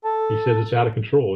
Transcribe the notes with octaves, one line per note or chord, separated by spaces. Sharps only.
A4 A5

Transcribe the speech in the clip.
he says it's out of control.